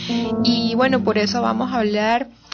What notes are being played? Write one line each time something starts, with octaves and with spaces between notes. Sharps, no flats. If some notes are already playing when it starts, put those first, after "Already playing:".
Already playing: A#2 F3
A#3
A3
A#2 F3 A#3
G2 E3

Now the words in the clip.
Y bueno, por eso vamos a hablar